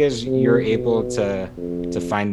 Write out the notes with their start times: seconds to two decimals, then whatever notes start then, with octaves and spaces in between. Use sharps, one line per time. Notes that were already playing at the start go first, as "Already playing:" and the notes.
0.26 C3
0.70 B2
1.57 F2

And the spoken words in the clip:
as you're able to to find